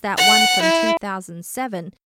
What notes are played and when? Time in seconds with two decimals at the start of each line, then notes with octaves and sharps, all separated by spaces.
0.17 F#5
0.62 E4